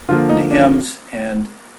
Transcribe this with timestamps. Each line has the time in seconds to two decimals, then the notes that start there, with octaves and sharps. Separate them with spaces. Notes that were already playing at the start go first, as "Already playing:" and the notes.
0.09 D3 F3 A#3 F4
0.29 D#4
0.51 D4